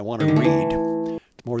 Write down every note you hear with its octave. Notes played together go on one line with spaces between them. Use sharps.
D#3
D3
A3
E3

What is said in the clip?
want to read. More